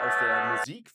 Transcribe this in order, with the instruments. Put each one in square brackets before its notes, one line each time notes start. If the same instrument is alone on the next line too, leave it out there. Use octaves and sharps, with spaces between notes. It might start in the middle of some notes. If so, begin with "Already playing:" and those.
Already playing: [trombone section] B2 F#3 A3